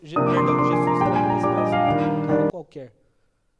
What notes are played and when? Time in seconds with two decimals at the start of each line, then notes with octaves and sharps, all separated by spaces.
0.16 C3 F3 A#3 D4 D#6
0.26 D6
0.37 C6
0.48 D6
0.59 C3 F3 A#3 D4 C6
0.73 G#5
0.87 A#5
1.01 A#2 G3 D4 G5
1.15 G#5
1.30 A#5
1.43 A#2 G3 D4 D6
1.57 D#5
1.72 F5
1.86 D#3 G3 D4
2.29 D#3 G3 D4